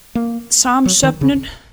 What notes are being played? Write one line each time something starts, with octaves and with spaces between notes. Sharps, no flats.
A#3
F#3
D#3
C#3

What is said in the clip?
samsöfnun